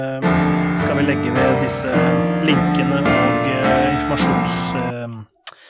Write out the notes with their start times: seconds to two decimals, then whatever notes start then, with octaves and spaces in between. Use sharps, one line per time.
0.22 F1 D#2 D3 F3 A3
0.80 G2 D3 A3
1.35 D2 C3 G3 A#3
1.93 F2 D#3 A#3 D4 F4
2.49 D2 D3 F3
3.05 A#2 A3 D4 F4
3.63 D2 D3 A3
4.19 C2 A#2 F3 C4